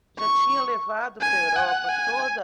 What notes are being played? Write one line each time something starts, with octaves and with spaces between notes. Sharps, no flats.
C#6
G#5
F#5
G#5